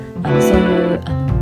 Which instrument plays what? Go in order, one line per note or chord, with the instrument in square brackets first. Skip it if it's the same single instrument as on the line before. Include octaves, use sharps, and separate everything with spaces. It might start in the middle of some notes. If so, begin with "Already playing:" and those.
[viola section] A3 D4 E4 F#4 B4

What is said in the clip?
あのそういうあの